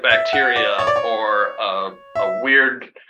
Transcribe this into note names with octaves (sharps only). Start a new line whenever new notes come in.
E5
F#5
D5
C#5
D5
C#5
E5